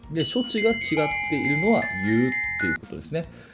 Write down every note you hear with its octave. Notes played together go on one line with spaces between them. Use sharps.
F#7
C7
C#7
G#5
C7
C7
A6
A#6
C7
F#6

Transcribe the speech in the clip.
で処置が違っているのは言うっていうことですね。